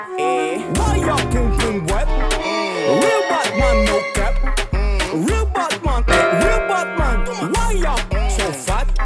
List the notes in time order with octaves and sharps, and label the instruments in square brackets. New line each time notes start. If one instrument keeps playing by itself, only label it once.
[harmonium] F#4
[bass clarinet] C#4
D#4
[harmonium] E2 [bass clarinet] F4
[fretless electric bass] D1 B2 D4
[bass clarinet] G4
[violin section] D#4 F#4 A4
E4 A#5 D6 C#7
A4 C#5 F#5 A#6
C#5 C#6 C7
[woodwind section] F#3 [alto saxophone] A#3 [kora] F4 C5 [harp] G4 D#5 E5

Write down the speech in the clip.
Eh. Why up boom boom wet? Real bad man no cap. Real bad man, eh. Real bad man. Why up so fat?